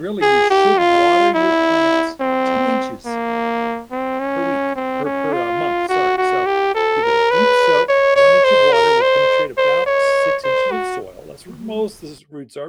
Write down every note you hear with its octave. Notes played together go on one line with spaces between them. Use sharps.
G#4
G4
F4
E4
C4
A#3
C4
C#4
C4
C#4
F4
F#4
F#4
G4
A4
A#4
B4
C#5
C#5
C5
A#4
C5
C5
C#5
C5
F#4